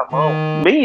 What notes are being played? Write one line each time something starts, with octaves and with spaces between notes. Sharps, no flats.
D#3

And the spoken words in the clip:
a mão. Bem